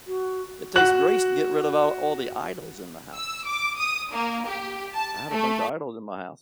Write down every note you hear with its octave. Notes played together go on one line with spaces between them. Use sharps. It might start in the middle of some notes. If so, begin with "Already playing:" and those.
F#4
F#4 F#6 F#7
E6
D6
D#6
A#3
G4
A5
A3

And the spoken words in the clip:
It takes grace to get rid of all, all the idols in the house. I had a bunch of idols in my house.